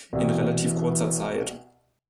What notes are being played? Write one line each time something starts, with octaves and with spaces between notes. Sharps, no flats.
C2 B2 E3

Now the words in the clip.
in relativ kurzer Zeit.